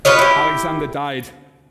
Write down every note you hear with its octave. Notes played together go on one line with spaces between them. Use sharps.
F4 B4 C#5 D#5
E4 G4